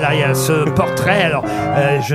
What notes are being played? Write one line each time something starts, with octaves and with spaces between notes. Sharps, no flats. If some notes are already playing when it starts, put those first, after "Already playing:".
Already playing: C2 C#5
F3
C3
F3
C3
F3
C3 C5
E2
C3
F1
G#2 E5
G#1 F5
G#1 G5
G#5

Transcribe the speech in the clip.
Là, il y a ce portrait. Alors, euh, je